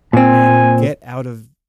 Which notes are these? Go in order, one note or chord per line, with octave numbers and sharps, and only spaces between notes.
A#2 C4 G#5